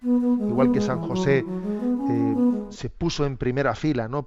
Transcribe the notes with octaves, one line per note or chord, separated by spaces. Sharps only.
B3
B3
G#3
B3
G#3
E3
F#3
E3
F#3
G#3
B3
C#4
C#4
B3
G#3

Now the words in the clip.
Igual que San José eh, se puso en primera fila, ¿no?